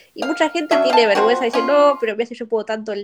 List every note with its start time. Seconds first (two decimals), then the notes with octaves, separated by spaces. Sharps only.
0.22 F5
0.71 F#3 C#4 D4 E5
0.90 F5 A5
1.15 F3 C4 F#4
1.53 C#4 F4